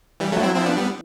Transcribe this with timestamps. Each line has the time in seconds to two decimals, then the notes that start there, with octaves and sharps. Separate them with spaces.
0.20 E3 G3
0.32 F#3 A3
0.43 C4 E4
0.55 C4 E4
0.66 B3 D4
0.77 G3 B3